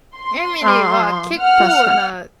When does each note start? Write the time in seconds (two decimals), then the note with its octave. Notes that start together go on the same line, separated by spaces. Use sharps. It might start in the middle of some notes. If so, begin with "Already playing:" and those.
0.15 C6
1.41 F#5 F6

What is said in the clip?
エミリーは結構な